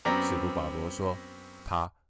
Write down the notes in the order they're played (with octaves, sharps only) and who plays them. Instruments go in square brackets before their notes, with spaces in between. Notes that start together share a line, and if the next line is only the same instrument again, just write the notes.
[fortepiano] F#2 B3 C4 D5 A#5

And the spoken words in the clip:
使徒保罗说：“他